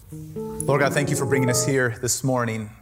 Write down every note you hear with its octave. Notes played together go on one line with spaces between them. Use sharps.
D#3
A3 A4
D#3
F#4
D4
F3 C#4
F#4
D3
G#4
B2 A4
D#5
B2